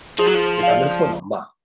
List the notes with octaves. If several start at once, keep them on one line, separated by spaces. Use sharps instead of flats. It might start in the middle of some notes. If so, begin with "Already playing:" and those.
F3 G#4
F#3
F3
D5 F5